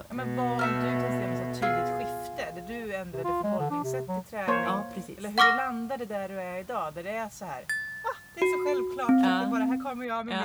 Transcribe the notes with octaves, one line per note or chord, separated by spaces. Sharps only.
B2
A3 E5 F6
F4 G#4 E6
C3
F4
G#3
D3
D4
C3
F#3
A#3 C5 C#5
F#5 C#6 D6 F6 A#6
A6
F#4
C4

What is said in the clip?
Ja, men vad om du kan se något så tydligt skifte där du ändrade förhållningssätt till träning? Ja, precis. Eller hur du landade där du är idag, där det är så här. Ah, det är så självklart så Ja. att det bara här kommer jag med Ja.